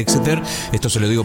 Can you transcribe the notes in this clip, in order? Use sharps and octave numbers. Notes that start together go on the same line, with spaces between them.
F2 C3 E3 F3 A3